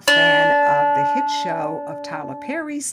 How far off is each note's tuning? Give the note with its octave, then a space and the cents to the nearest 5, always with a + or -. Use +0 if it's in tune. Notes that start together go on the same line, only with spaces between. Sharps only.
D4 -25